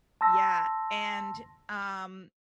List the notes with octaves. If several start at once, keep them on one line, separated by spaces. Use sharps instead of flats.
A5 C6 E6 A#6